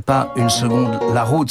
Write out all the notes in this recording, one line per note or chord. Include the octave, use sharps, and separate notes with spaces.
C#4 C#5 F5
C#4
F3 C#5 F5
A#2
C#4 A#4 C#5
C#4
A#3 F#4 A#4
C#4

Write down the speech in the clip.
pas une seconde la route.